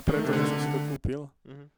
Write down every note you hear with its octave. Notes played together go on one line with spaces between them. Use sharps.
D#3
A3
C3
D3